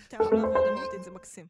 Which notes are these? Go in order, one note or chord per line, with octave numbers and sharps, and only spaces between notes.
A4
A3
C5
C5